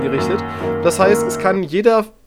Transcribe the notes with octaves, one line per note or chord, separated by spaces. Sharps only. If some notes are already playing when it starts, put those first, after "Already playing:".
Already playing: F#2 D#3 A#3
F#2 D#3 A#3
F#2 D#3 A#3
F#2 D#3 A#3